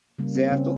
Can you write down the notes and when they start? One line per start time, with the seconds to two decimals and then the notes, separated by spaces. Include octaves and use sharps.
0.18 C#3 G3 A#3
0.35 C4
0.51 C#3 C#4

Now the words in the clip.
certo?